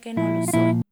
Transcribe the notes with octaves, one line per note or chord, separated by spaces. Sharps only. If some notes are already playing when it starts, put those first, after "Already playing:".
A#2 F3 E4
F4
A#2 F3 E4